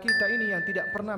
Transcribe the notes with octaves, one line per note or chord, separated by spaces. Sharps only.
A6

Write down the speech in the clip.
kita ini yang tidak pernah